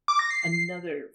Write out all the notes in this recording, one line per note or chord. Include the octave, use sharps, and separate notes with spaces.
D6
A#6
C7
C7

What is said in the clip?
another